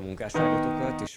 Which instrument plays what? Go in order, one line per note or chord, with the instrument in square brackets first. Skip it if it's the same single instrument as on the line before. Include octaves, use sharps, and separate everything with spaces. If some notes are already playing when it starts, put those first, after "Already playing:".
[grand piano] D#3 B3 D#4